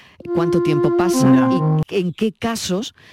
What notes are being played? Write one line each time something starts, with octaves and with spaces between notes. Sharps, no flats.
F4
C4
D#3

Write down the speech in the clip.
cuánto tiempo pasa y en qué casos